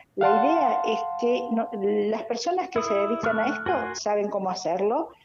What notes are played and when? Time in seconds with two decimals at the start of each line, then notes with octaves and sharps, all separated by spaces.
0.21 F5 F#5 A5 C6
2.76 E4 D#6
3.23 A3 C#6 F6 F#6
3.66 F#4 A#4 G#5 C6 F#6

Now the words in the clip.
La idea es que las personas que se dedican a esto saben cómo hacerlo,